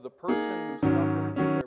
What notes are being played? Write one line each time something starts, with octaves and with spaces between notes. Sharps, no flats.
A#3 D#4 G#4
G#2 D#3 F#3 C#4
D#3 F#3 C#4